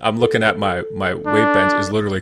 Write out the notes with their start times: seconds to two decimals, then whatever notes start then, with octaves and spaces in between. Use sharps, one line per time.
0.19 A4
1.27 D4